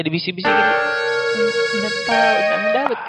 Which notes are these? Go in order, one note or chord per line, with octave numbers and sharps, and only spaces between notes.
D4 A4 A#4 C#5 G5
D#5 G5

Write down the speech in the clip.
di bisi-bisi Di? nggak tahu nggak mau dapat